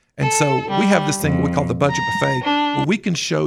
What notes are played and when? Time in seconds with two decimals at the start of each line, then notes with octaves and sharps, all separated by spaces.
0.21 A4
0.70 G3
1.20 F2
1.89 A#5
2.44 D4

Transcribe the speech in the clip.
And so we have this thing we call the budget buffet, where we can show